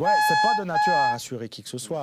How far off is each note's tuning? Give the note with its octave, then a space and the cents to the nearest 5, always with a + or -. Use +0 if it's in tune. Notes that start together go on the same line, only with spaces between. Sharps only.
G#5 +40
G#5 +30